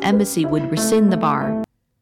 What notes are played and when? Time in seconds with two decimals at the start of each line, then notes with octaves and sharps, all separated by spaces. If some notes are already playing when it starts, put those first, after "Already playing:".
Already playing: C#4 G4
0.12 B4
0.44 E4
0.77 A3
1.08 A3
1.41 A3